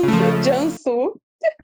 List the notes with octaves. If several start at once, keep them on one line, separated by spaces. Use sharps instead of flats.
C#3 F3 A3